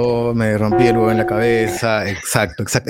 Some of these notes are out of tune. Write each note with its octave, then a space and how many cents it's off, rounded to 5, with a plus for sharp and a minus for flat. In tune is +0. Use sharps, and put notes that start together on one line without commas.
F4 +0 C5 +25 F#5 +0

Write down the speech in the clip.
me rompía el huevo en la cabeza, exacto, exacto.